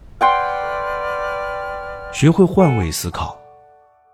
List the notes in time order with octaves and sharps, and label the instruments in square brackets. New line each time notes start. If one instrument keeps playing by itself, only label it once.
[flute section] B4 D5 F6 [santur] F#5 G5 C6
[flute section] A4 F#5 G#5